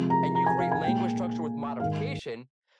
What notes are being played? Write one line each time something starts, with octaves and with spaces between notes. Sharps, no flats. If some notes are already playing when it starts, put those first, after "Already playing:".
Already playing: C3 F3 G#3
A#5
A#5
G#5
F5
G#5
A#2 G#3 G5
G#2 D#3 G#3 F5